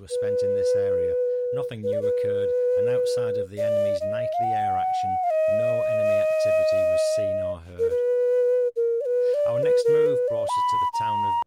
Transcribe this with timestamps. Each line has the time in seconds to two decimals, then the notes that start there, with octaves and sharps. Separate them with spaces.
0.10 B4
1.84 B4
1.93 D5
2.02 B4
3.58 D5
4.01 D#5
4.34 F5
4.44 F#5
5.24 F5
5.30 D#5
7.79 A#4
7.90 B4
8.76 A#4
9.01 D5
9.06 B4
9.34 D5
9.63 B4
9.84 A#4
10.06 B4
10.28 D5
10.49 B5
10.93 A#5